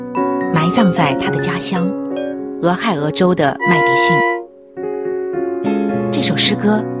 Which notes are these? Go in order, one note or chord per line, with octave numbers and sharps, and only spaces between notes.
B5
A#6
D#6
C5
F5
F4
F#6
A6
B4
D5
F4 A#4 B5
G#3 C#4 F4 A4